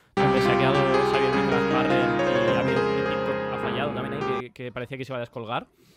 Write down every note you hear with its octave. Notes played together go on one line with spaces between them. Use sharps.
C#2 C3 G3 G4
G4
F4
G4
G#4
G#4
C#2 C#3 G3 G#4
A#4
D#4
F4
C#5
C5
C#5
F2 C#3 G#3 C5
A#4
G#4
G#4
C2 A#2 G#3
G4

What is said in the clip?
donde se ha quedado Xavier Mikel Azparren y ha habido y Pitcock ha fallado también ahí, que, parecía que se iba a descolgar.